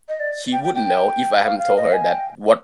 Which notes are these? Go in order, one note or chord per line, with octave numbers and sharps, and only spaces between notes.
D#5
D5
G5
G5
G5
F5
F5
D#5
G#5
G5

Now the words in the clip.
she wouldn't know if I haven't told her that what